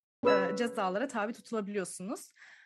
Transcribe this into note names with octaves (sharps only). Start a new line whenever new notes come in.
C#4 B4 E6